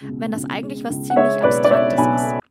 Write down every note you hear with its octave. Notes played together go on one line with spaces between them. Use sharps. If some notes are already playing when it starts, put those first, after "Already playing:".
Already playing: C#2 G#3
B2
C#2
G#3
C#2
F#5
G#3 C#5 E5
B1 B4 D5
D5
B2 C#5 E5
B1 G#5 B5